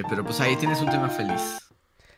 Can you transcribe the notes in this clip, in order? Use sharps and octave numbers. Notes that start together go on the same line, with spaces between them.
D#3 A5
A#3
D#3 C6
D#4 A#5
F4 G5
F4
A3 G5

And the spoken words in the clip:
pero pues ahí tienes un tema feliz.